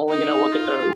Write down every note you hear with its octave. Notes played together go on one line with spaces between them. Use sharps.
D#4
F4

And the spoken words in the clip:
only going to look at the